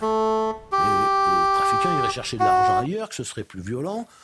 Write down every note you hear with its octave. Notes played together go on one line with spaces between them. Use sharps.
A3
G4
F#4